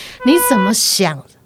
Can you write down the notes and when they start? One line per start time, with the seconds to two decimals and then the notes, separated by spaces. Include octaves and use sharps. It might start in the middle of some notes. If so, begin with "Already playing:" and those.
0.22 B4